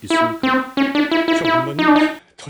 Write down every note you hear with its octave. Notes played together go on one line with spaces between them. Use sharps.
E4
C4
C#4
D4
E4
E4
E4
D#4
D4
D#4